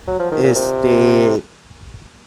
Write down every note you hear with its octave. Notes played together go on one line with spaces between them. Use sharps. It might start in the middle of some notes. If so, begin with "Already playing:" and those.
F#3
F3
D#3
A#2
C3